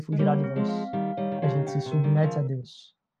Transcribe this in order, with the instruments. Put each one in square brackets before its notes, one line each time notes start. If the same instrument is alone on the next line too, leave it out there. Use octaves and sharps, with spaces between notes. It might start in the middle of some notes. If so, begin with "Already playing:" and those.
[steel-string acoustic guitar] G#3
[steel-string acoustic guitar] G3 A#3 [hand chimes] C#5
[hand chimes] C4
[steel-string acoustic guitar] F3 G#3
[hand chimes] F5
[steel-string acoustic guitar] D#3 G3 [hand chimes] F5
[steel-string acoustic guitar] D#3 G3 [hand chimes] C#5
[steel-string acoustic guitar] D#3
[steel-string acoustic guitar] C#3 F3 [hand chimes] G4
[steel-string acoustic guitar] D#3
[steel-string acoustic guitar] C#3 [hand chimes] G5
[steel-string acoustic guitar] C3
[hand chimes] A#4
[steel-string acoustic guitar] D#3 G3
[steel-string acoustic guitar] D#3 [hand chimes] A#4
[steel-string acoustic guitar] C#3 F3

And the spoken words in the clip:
fugirá de vós. A gente se submete a Deus.